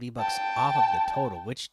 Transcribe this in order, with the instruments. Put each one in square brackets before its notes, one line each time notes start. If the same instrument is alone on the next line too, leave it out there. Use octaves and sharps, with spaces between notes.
[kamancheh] G5 A5